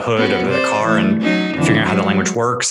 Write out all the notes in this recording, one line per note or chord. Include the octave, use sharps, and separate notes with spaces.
B3 C#4 F#4
C3 C5 D5
E3 A3
F#3 C#4 D#4
F2 D3 E3
F#3 G#3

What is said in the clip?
hood of the car and figuring out how the language works